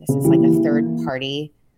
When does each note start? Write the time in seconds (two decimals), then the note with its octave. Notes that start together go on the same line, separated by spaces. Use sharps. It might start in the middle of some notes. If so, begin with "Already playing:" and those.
0.09 C#3
0.24 E3 G3
0.39 A#3
0.55 E3
0.70 A#3
0.86 E3